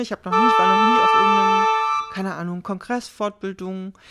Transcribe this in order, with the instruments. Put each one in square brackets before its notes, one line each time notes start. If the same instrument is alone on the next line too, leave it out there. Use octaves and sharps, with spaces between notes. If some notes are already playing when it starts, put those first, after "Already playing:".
[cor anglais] A4 [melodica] D6 E6